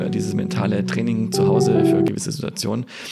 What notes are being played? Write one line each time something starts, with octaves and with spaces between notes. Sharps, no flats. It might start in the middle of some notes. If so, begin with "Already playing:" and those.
Already playing: A#2 F#3 F#4
B2 F#3
C#3 F#3 G4
F#4
E4